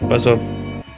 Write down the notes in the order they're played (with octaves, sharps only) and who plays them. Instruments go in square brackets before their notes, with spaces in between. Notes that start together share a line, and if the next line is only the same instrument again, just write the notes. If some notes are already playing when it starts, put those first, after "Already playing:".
[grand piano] G1 G2 G3 A#3 F4